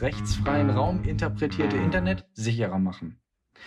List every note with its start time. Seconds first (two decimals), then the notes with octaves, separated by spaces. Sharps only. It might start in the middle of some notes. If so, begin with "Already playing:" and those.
0.03 A#2
0.12 G#2
0.30 G#2
0.39 F#2
0.46 G#2
0.86 G#2
1.04 G#2
1.49 F#2
1.60 G#2
1.77 F#2
1.96 F#2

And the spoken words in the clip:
rechtsfreien Raum interpretierte Internet sicherer machen.